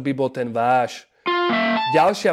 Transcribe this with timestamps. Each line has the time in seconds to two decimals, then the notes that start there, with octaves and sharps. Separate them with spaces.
1.27 F4
1.49 A#3 E5
1.77 A5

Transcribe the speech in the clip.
by bol ten váš. Ďalšia